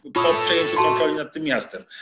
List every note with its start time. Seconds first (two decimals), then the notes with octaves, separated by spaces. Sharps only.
0.16 F4 A4 C#5 D#6
0.76 F#4 A5 C6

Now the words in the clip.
po przejęciu kontroli nad tym miastem.